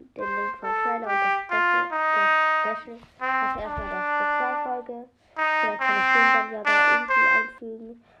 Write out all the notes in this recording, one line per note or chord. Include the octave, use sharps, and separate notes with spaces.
C5
A4
G4
F4
D#4
C4
D4
D#4
C4
D4
C5